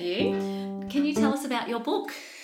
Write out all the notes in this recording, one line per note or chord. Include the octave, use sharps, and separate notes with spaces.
G3
A3